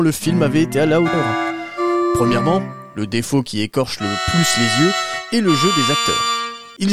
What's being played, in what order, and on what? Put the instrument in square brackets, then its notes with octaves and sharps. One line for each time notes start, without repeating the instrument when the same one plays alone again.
[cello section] B2 G#3
F5
[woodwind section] E4 [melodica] D5 F#5 G#5
[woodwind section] F4 [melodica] D5
[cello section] C3 G3
[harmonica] F#4 E5
A#3 D6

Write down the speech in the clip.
le film avait été à la hauteur. Premièrement, le défaut qui écorche le plus les yeux est le jeu des acteurs. Ils